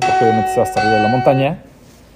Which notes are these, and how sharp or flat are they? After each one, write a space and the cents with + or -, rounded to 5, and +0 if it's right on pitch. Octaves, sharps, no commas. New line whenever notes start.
F#4 +25
F#4 +30